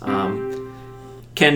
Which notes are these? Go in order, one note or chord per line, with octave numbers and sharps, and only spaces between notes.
C4 G4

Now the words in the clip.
um, can